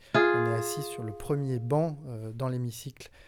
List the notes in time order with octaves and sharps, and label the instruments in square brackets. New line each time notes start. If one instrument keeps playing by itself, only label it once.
[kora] F4 G#4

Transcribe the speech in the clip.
on est, assis sur le premier banc dans l'hémicycle